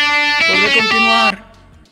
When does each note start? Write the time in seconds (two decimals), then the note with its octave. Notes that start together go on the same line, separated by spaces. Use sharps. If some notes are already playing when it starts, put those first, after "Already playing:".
Already playing: D4
0.42 E4
0.54 D4
0.67 C#4
0.79 A4
0.91 G4